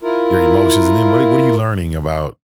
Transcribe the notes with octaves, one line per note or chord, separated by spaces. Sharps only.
E4 F4 A#4